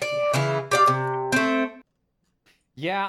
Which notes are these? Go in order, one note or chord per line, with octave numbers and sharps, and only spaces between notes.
D5
C#3 E3 E4 F4
G4 D5 F5
C3
A3 C4